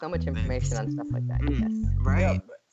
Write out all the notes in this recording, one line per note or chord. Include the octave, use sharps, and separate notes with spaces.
E2
F#1
C#3
D4
B2
B1
A3
F#1
F#2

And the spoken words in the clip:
So much information on stuff like that. Mm. Yes. Right. Yeah,